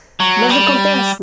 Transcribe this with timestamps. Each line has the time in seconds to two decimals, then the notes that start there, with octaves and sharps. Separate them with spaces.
0.20 F#3
0.50 G3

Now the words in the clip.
mas acontece